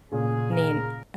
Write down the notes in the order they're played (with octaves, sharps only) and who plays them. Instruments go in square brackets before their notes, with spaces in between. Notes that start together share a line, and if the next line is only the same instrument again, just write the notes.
[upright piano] A#2 C#3 [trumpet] G#4
[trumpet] A#4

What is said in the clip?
niin